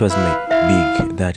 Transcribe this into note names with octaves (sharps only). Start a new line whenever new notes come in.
E4 B4 F5
E4 E5 F5